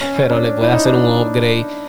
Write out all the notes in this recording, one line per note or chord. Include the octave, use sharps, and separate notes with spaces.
C#4
C#4
D4
E4
D#4
D4
D#4